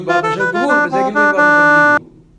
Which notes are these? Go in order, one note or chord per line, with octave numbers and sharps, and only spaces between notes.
F4
A4
B4
F4
D4
C4
D4
D4